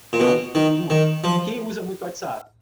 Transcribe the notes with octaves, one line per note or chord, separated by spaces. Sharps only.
A#2
B2
D#3
D#3
F3